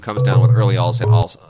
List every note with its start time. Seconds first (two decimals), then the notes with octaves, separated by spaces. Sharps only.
0.17 C3
0.32 A#2
1.04 A2